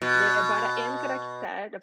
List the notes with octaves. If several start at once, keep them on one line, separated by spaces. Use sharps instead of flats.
B2